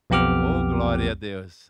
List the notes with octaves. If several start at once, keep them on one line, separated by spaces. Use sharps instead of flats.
B1 F2 B3 G4 D6 F6